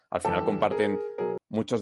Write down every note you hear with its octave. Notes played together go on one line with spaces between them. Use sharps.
G2 E3 G3 G4 A4
G#4 A#4
B2 F#3 G#4 A#4